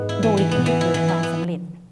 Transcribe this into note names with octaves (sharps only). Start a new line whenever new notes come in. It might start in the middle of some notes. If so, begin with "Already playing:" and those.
Already playing: G#2 B3
E4
E3
E3
B3
E3
E4
E3
E4
B3